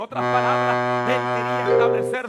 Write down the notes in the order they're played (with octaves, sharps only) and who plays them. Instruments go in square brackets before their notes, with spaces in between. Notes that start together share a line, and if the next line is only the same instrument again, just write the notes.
[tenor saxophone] B2
[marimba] G4 A#4 C5